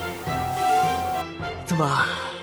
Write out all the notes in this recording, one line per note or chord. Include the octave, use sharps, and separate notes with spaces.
F#3 G#4
B3 G4
B2 F#4
G#3 C5
B3
C#5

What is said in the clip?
怎么